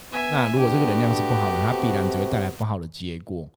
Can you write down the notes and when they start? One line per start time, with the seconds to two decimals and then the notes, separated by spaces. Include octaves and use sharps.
0.12 B3 E5 G#5
0.59 A3 B3 D4 F#4 G4
1.71 C3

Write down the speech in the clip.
那如果这个能量是不好的，它必然只会带来不好的结果。